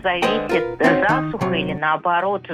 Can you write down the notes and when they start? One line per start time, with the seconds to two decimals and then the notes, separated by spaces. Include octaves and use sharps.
0.22 D3 G#3 B4 C5 D#5 G5
0.49 F4 A#4 B4
0.84 C4 C#4 D#4 F#4 C#5 G5
1.09 D#3 D#4
1.41 C3 F#3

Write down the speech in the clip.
зависит засуха или наоборот